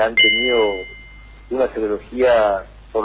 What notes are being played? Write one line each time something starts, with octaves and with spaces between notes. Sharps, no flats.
C7 F#7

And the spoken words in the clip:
han tenido una serología, por